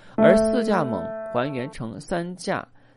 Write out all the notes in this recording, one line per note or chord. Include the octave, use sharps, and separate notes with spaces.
A3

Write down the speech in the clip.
而四价锰还原成三价，